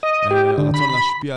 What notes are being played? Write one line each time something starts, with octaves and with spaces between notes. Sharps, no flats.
D#5
G4
D3
B5
B5